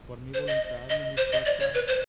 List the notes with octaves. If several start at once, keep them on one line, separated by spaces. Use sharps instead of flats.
C5
D#5
D#5
C5
D#5
D5
C#5
B4
C5